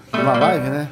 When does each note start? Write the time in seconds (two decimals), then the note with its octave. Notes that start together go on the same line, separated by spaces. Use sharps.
0.13 B2 A3
0.18 G3
0.34 A#3
0.41 A3